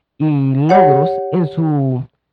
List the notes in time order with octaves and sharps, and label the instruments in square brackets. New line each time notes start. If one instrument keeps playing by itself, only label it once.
[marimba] G4 C#5 F#5